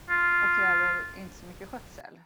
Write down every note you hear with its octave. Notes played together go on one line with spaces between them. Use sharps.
F4